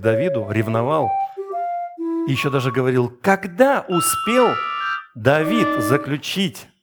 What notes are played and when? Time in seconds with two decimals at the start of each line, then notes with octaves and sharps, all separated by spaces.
0.03 C#5
0.41 E5
0.73 G4
0.99 G5
1.37 G4
1.52 F5
1.98 E4
2.35 C#6
3.90 E6 F7
4.09 E6 F#6 G7
4.24 D6 F#6 D7
4.39 D#6 F6 F#6 A6 B6
4.56 D7
4.78 F6 G6
5.41 D#4 D5